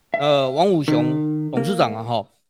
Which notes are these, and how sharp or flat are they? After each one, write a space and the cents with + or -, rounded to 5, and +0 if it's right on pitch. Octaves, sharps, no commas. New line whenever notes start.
E5 +35
D#3 -30
A#3 -10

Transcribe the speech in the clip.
呃王武雄董事长啊，哈，